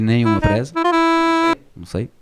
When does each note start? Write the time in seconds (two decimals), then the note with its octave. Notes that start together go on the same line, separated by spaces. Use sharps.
0.25 E4
0.42 D#4
0.76 E4
0.84 F4
0.92 E4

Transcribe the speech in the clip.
nem uma presa. Não sei, não sei.